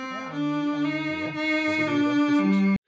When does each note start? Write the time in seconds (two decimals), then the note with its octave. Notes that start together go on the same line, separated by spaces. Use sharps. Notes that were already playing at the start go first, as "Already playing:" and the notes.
Already playing: C4
0.34 D4
0.85 D#4
1.36 D#4
1.87 D4
2.39 G3